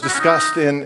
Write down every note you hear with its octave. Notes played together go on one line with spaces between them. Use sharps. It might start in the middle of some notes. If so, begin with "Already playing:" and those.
E4
F#4
C#4
D#4